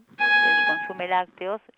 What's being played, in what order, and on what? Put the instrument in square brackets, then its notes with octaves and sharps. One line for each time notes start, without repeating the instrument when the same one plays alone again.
[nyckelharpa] G#5